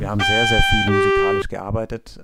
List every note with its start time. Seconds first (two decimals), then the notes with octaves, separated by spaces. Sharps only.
0.19 G5
0.90 G4